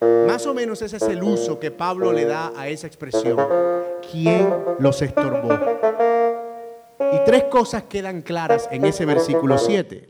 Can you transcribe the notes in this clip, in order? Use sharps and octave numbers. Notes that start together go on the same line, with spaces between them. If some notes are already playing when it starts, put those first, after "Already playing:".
A#2
A2
A#2
A#2
A2
A#2
C#3
F3
A3
G3
F3
F3
C#4
D4
C#4
D4
C#4
A#3
A3
A#3
C#4
A#3
G3
D3
E3
E3
C#3
A#2